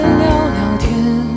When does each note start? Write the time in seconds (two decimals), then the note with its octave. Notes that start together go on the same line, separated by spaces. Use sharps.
0.03 F2 A#2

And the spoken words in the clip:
聊聊天。